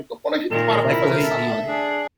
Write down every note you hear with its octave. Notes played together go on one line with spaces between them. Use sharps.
A#2 D#3 A#4
E4
A4 E5
D4 G#4